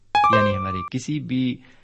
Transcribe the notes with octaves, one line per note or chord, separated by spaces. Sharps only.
G#5
D6
C5